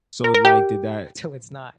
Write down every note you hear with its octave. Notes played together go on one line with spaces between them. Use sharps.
A#4
A#4
G4